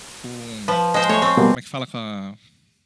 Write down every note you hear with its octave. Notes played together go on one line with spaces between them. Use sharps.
F3 B4
G#3 C5
A3 C#5
C4 C#6
B2 G3 A#3